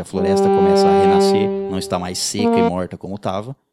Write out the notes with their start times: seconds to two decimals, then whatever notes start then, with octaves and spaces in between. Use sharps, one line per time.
0.16 G3
2.39 A#3